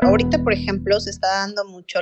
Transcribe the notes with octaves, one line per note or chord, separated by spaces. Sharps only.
E1 B3